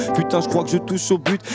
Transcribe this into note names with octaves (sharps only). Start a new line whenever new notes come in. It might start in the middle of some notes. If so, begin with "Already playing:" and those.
Already playing: G2
C4 G4
A#2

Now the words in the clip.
Putain, je crois que je touche au but.